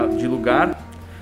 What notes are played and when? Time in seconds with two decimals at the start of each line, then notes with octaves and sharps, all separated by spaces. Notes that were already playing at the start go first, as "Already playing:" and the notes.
Already playing: E4 F#4
0.49 D#4 F4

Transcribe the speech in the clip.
de lugar